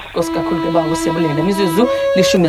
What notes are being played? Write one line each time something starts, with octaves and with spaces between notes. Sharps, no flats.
E4
E4
C#5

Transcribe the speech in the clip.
inkosi kakhulu ke bawo siyabulela imizuzu lishumi